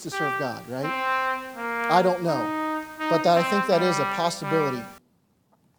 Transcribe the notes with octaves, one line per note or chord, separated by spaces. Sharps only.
G4
C4
A#3
D#4
D#4
C4
G3
G3